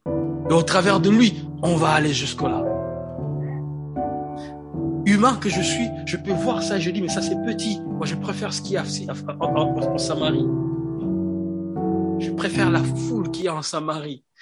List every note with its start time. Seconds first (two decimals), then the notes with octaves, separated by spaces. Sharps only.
0.06 E2 D3 B4 D5
0.45 B4 D5
0.84 E2 D3
1.62 E2 B2
2.40 E2 B2 F#5
2.49 E5
2.57 D5
2.65 C5 E5
3.18 D2 D3
3.96 D2 D3 D5 F#5
4.74 E2 D3
5.52 E2 D3 E5 G5
6.30 G2 E3 E5 G5
7.08 G2 E3 E5 G5
7.86 G2 D3
8.64 G2 D3
9.42 D2 C3 E3 D5 F#5
9.61 D5 F#5
9.81 C5 E5
10.01 G4
10.20 D2 C3 E3 G4
10.98 F#2 E3
11.76 F#2 E3 F#4 A4
12.53 C2 C3 E3